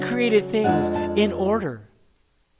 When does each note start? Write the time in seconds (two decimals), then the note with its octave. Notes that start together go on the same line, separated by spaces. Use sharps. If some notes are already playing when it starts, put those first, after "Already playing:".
Already playing: C#3 F#3 D4
0.64 F2 C#3 G#3 D4 F#5
0.95 A5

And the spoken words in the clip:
created things in order.